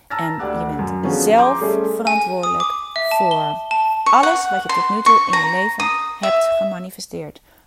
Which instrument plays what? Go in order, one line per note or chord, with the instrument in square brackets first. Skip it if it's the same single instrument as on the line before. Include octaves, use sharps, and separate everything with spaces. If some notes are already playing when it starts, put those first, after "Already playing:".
[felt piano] A5 A#5 E6 F6 A6 A#6
D2 G4 D5 F#5 D6 F#6
F#2
D3 F3 B3 C#4 F#4 G#4
A#5 C6 D6 D#6 G6
G3 A3 C#4 G#4 A4 E5
[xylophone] G#5
D#6
D6
E5
A5
G7
A5
[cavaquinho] C#6
F#5
C6
C#6
A#5
D#6
E5